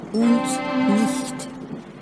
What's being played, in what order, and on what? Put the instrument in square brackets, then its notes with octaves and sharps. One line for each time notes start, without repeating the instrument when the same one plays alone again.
[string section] C4 D4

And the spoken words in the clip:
uns nicht.